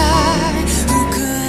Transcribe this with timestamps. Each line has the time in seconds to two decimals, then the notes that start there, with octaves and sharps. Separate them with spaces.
0.11 F#2 C#6
0.31 E3
0.50 F#1
0.70 F#1
0.88 F#2 B5